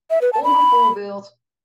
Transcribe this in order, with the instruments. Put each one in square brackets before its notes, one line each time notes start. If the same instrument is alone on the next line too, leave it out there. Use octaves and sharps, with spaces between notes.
[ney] E5
B4
A5
B5